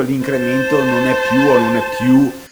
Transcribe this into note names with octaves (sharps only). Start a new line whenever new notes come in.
C5 A5